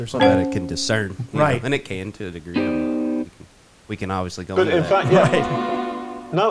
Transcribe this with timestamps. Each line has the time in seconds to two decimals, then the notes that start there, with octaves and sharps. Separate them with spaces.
0.20 C#4 C5 F#5
2.56 B3 D#4 G4 A#4 C5 D5
4.73 A3 B3 D4 F4 F#4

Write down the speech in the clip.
or so something. that it can discern, Right. know, and it can to a degree. I mean, we can we can obviously go But into in that. fact, yeah, Right. No,